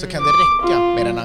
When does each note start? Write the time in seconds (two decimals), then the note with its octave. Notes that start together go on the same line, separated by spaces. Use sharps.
0.20 D6
0.61 F4